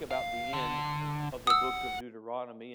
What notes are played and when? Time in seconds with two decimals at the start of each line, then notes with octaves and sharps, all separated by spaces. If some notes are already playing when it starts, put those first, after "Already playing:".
0.11 F5
0.53 D3
1.47 F#5 D#6 E6